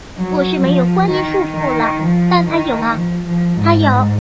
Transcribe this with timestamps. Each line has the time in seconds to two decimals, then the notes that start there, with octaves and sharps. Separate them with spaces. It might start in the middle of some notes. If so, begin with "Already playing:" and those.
0.18 F#3
0.64 F3
1.10 D#3
1.57 D#3
2.03 F3
2.49 D#3
2.96 F3
3.27 F3
3.58 G#2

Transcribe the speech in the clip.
我是没有婚姻束缚了，但他有啊，他有。”